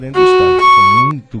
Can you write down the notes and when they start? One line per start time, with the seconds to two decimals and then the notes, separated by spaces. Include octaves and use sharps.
0.15 F#4
0.60 C#6